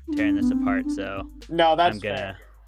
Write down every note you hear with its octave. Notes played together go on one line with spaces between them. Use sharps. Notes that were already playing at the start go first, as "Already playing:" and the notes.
E4
D4
B3
C4
D4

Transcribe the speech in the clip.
tearing this apart, so no, that's I'm gonna fair.